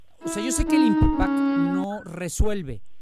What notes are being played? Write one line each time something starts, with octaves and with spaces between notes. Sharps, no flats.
E4
D#4
C#4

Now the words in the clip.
o sea, yo sé que el INPEPAC no resuelve.